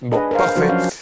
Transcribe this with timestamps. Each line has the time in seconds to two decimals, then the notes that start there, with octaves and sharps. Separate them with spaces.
0.13 D4 G#4 B4 D#5
0.31 A#4 C5 F5
0.56 F3 F#3 D4 F#4 C5
0.69 C#4 F5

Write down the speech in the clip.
Bon, parfait.